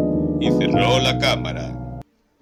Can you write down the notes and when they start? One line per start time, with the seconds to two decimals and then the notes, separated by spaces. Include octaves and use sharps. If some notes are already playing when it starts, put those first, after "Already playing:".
Already playing: D#2 D3 F3 G#3 B3 D5 D#5
0.13 D#2
0.43 D3 F3 G#3 B3
0.74 B1 F5